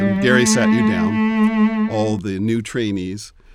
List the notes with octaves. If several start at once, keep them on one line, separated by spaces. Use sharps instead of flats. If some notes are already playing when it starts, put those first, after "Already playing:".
Already playing: G3
A3
A3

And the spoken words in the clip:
And Gary sat you down. All the new trainees